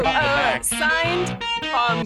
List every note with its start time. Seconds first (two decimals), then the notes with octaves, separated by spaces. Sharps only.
0.04 C4
0.21 A#2
0.72 A#3
0.90 B4
1.04 B1
1.41 A#4
1.62 D#4
1.77 A5
1.89 E3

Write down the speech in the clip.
shot in the uh, back, signed Bomb